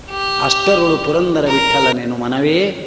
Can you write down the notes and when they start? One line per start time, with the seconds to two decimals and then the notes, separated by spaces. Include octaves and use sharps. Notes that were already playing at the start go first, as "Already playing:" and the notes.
0.11 G4
1.48 A#4